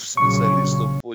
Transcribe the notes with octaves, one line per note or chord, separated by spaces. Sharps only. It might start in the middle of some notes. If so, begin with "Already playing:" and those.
A#1 C#3 F#3 C#6